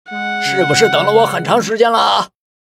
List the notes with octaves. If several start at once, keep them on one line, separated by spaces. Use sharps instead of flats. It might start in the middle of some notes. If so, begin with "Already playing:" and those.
G#3 F#5
C#3
C#3